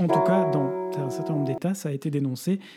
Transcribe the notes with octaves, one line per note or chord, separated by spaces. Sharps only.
F#3 E4 A#4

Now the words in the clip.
En tout cas, dans un certain nombre d'États, ça a été dénoncé.